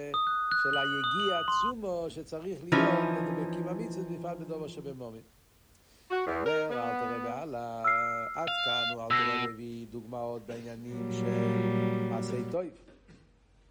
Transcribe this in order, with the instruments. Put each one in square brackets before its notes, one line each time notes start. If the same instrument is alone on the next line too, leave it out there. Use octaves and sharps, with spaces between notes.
[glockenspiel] D#6
F#6
F#6
F#7
D#6
F#7
C6
[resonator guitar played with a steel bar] E3 F3 C#4 D#4
[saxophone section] F#4
E2
A#4
B3
[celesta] E6 F6 C7
[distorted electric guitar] F5
[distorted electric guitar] B2 [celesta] E6 A#6 C7
[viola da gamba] A#2 F#3 G3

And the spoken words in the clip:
של היגיע עצומו שצריך להיות בקים המצוות, בפרט בדובר שבמומן. אומר אל תראה בהלאה, עד כאן הוא אל תראה הביא דוגמאות בעניינים של עשי טויב.